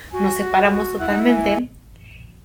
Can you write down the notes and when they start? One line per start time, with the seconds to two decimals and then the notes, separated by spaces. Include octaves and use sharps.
0.12 F#4 G#5
0.42 F#5
0.64 G#4
0.71 F#4
0.99 E4 F#5
1.09 D#4
1.19 E4
1.28 G#5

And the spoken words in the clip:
nos separamos totalmente.